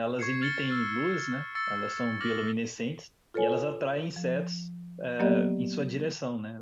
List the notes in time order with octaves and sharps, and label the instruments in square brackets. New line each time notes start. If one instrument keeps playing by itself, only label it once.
[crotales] C#6 G#6 C7 C#7
F6 A6 C#7 G7
E6 F6 A6
C#7
C#6 E6 A6 C#7
D6 F6 A6 A#6 F#7
[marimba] F4 A4 B4 C#5 G#5
F3
F#3 A#3 B3 G4 D5 D#5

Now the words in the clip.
Elas emitem luz, né? Elas são bioluminescentes e elas atraem insetos é, em sua direção, né?